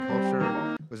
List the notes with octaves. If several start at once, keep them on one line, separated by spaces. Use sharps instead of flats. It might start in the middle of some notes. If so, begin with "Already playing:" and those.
Already playing: C4
G3
G4
D#3 A#3
D#4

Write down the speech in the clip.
Culture, was